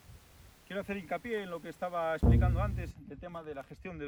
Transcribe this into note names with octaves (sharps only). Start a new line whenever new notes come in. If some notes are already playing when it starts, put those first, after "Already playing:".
B1 E2 A#2